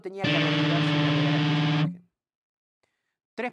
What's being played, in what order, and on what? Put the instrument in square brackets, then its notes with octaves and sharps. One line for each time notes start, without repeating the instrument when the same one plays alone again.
[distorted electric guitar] D#3 D4